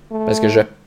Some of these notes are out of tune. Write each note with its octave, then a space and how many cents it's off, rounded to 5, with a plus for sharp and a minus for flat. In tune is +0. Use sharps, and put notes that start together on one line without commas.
A3 -10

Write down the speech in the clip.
Parce que je,